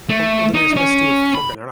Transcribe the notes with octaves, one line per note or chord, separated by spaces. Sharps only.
A3
D#4
C#4
B5